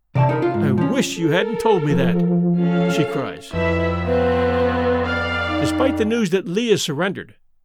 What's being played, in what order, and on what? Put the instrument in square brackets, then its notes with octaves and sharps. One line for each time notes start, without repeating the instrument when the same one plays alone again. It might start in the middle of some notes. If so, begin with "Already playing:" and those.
[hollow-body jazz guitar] C3 D5 F5 A5
D#4 A#4 B5
F4
G#2
F3 C#4
[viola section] A4 A#4
[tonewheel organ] F3
[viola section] C#4 A4 F5
[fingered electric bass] F2 [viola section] E4 E5 [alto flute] B4
[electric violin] B3 [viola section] C4 [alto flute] B4
[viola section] D5 F5
[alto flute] D#4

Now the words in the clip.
I wish you hadn't told me that, she cries. Despite the news that Lee has surrendered,